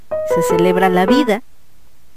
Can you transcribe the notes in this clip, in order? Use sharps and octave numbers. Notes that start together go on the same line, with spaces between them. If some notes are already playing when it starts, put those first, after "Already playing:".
D#5
B4
A4
B3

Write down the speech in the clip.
se celebra la vida